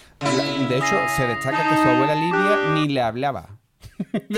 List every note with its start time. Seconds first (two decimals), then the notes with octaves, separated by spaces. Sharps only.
0.21 C#3 E4
0.81 G#5 D#6 A#6 C7
1.52 D#4 A5
2.31 D4 G4 D6 F#6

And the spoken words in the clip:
De hecho, se destaca que su abuela Livia ni le hablaba.